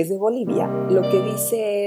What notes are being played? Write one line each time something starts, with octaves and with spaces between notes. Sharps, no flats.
C3 D#3 G3 A#3
D5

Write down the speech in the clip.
es de Bolivia, lo que dice